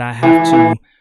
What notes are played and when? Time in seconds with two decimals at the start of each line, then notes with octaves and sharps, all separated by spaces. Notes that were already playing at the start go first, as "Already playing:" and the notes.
0.23 E3
0.53 E3